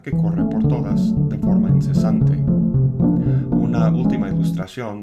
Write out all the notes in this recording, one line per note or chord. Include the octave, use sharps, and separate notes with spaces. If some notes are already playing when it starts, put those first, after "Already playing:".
E3
A3 C#4
D3
F#3 A3
D3
F#3 A3
C#3
F3 A3
C#3
F3 A3
C3
F3 A#3 D4
C3
F3 A#3 D4
E3
G#3 C#4
E3